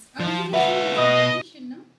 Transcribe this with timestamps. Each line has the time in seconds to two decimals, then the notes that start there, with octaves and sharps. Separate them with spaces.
0.20 F3
0.54 F4 B4 E5 F#5
0.97 B2 B4 D#5